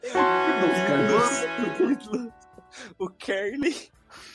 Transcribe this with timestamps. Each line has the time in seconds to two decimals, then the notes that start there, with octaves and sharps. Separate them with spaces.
0.15 E3 C#4 F#4 A5 C6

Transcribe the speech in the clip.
ídolos, cara. Beatles, o Beatles, o Kerley,